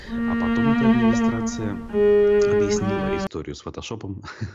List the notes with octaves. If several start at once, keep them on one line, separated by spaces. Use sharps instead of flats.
A#3
G#3
G3